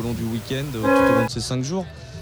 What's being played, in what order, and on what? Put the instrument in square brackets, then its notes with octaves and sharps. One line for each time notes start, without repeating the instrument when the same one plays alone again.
[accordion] C#4 [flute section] B4 G#5 [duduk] C5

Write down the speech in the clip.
long du week-end, tout au long de ces 5 jours.